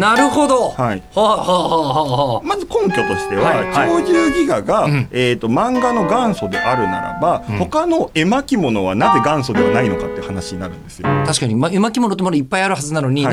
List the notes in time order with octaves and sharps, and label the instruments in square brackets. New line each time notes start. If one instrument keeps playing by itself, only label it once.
[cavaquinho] F#5 A5
[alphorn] G4 [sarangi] G#5
[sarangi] F#3
[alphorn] G#3
[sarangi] C#5
[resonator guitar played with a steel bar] D#4 B4 [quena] C6
[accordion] E3 D4
[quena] E5
[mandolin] B3 F5 A5
[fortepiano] G5 A#5 D6
G#3 B3
C#2 G2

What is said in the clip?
なるほど。はい。はあ、はあはあはあ、まず根拠としては、はいはい。鳥獣ギガが、うん。えっ、と、漫画の元祖であるならば、うん。他の絵巻物はなぜ元祖ではないのかって話になるんですよ。確かに、ま、絵巻物ってまだいっぱいあるはずなのに、はい。